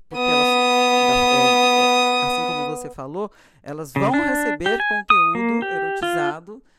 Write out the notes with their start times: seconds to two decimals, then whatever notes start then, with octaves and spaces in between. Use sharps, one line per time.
0.16 B3 D#6
3.96 C#3
4.14 D4
4.66 G4
4.80 G#5
5.10 D#6
5.35 A#3
5.62 G4
6.03 F4